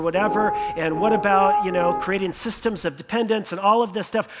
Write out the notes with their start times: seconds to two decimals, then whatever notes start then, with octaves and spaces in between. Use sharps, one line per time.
0.13 F2 C3 D#3 G#4
0.91 D#2 D#3 G#4
1.30 G#4
1.68 F2 C3 D#3 G#4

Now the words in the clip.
whatever, and what about, you know, creating systems of dependence and all of this stuff.